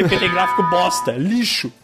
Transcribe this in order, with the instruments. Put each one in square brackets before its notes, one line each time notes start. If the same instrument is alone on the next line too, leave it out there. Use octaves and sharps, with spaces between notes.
[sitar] B2 B3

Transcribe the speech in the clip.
Porque tem gráfico bosta, lixo.